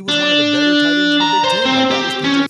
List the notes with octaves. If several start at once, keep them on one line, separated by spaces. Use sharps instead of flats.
D4
A#5
C5
C4
G4
C#4